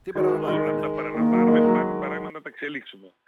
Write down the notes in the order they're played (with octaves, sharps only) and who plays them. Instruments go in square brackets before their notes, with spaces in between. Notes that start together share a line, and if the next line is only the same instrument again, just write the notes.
[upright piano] D#3 G#3 [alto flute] F#4
[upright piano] D#3 G#3
[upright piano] D#3 [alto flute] A#3
[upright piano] F#3
D#3 G#3
F#3